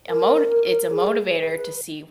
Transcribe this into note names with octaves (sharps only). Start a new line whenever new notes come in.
A#4
G#4
B4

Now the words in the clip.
a mot- it's a motivator to see